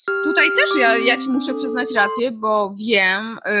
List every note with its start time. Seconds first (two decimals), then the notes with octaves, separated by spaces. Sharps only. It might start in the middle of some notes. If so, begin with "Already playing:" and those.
0.08 G4 F6
0.24 G4
0.39 G4 F6
0.55 G4
0.71 G4 D6
0.87 C4
1.03 C4
1.18 C4
1.34 D4
1.50 A4
1.65 A4
1.81 A4
1.97 A4 C6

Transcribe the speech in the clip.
tutaj też ja, ja Ci muszę przyznać rację, bo wiem,